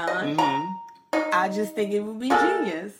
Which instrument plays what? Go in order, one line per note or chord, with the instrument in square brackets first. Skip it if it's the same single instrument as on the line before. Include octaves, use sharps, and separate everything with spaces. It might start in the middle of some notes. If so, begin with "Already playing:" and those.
[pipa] D#5
A#5
D#4
G#3 A#3 A4